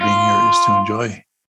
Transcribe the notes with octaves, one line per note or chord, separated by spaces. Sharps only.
F4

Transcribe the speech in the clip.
being here is to enjoy